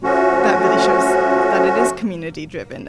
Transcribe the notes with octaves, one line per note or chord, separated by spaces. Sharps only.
F3 A3 C#4 F#4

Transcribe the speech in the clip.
that really shows that it is community driven.